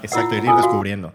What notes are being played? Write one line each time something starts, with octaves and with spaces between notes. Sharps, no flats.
E4 F4 A#4 F#5
F4 A4 A#4 G#5
F#4 F5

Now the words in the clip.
exacto, ir descubriendo.